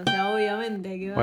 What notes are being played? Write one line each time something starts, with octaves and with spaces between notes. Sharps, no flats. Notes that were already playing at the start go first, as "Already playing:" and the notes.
G5